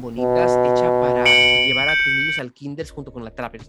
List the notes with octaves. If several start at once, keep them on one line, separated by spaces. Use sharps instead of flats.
B2
C#7 D7 F#7
G6